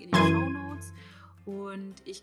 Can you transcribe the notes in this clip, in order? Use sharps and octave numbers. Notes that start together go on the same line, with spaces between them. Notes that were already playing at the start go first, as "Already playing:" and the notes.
F#2 E3 C6 G#6 D#7